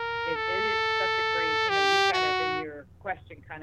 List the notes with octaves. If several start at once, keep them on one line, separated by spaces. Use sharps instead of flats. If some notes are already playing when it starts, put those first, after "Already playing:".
Already playing: A#4
A4
G4
F#4